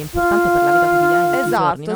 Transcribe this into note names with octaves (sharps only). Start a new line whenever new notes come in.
F4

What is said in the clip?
importante per la vita quotidiana di tutti Esatto, giorni, no?